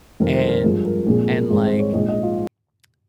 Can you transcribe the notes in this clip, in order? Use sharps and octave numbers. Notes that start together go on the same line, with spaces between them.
F1 F2 D#3 G3 C4 A#4
C5
A#4
G#1 G2 F3 G#4
A#4
A#1 A#2 F3 G#3 C4 G#4
A#4
G#1 G#2 G3 C4 G#4
C5
C#5
A#1 G#2 F3 D#5
D#5
F4